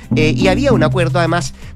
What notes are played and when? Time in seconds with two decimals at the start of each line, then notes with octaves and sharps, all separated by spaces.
0.11 B2 A3 C4
0.41 B1 B3 D4
0.70 C3 A3 C4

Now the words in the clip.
y había un acuerdo además